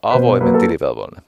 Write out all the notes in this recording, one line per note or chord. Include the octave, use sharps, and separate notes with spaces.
B4
B2 C5
F#3 A#3 B4
A4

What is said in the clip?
avoimen tilivelvollinen.